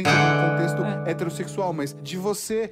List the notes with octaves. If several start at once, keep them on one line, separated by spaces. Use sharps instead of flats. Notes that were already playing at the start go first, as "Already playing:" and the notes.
D3 E3 G#3 F#5 G5